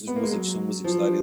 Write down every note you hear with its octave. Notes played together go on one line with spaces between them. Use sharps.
B3
A#3
G#3
F#3
F3